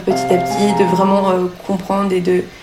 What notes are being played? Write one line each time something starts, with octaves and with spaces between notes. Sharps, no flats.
C3 F5
F5
G#3 G#5
A#5
G#3 A#5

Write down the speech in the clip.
petit à petit, de vraiment euh, comprendre et de...